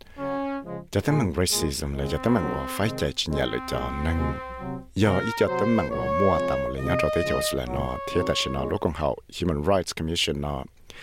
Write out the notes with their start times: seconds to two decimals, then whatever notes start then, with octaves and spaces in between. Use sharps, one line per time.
0.18 C#3 F#3 C#4
0.63 C#3 F3 G#3
1.06 A#2 G#3
1.51 A#2 G#3
1.94 C#3 G#3 C4
2.38 C#3 F#3
2.82 C3 D#3 G#3
3.26 A#2 G#3 C4
3.70 A#2 G#3
4.15 C3 F3 G#3
4.58 C3 F#3
5.02 C3 F3 G#3 A#4
5.46 C3 F#3 C5
5.91 A#2 F#3 C#5
6.34 C3 F3 G#3
6.78 C3 F3 G#3 D#5
7.22 C#3 F3 G#3
7.66 A#2 F#3 C#5
8.10 C3 D#3 F#3
8.55 A#2 G#3